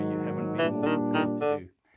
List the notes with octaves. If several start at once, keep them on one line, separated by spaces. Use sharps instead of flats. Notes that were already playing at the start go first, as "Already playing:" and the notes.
Already playing: G#2 D#3 F#3
A#2 E3 G3 A#3 D4
D3
D#3
D#3
D3